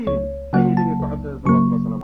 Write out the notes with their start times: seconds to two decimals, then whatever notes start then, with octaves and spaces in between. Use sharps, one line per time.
0.07 C#2 C#5
0.53 C#3 F#3 A#3 F#5
0.77 A5
1.00 C#2
1.45 C#3 F#3 A#3 C#6